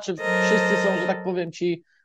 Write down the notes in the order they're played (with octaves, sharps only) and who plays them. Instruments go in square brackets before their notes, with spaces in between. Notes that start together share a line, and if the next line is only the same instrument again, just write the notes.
[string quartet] F#3 A4 A#4 C5 D#5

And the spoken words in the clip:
Czy wszyscy są, że tak powiem ci,